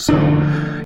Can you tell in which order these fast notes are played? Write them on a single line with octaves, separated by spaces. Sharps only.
D4 D3 F3 A3